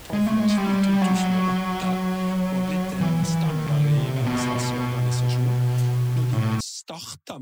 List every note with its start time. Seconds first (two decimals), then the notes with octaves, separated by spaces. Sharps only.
0.13 G#3
0.26 A3
0.39 G#3
0.57 G3
1.02 F#3
3.01 E3
3.23 E3
3.45 D#3
3.67 D3
3.97 C3
4.21 A#2
4.26 B2
4.55 B2
6.33 A2